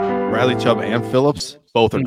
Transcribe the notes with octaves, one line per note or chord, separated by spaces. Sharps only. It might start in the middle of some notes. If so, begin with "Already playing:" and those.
Already playing: G3 F5
B3
A2
A2
A2
A2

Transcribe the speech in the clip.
Bradley Chubb and Phillips, both are Mhm.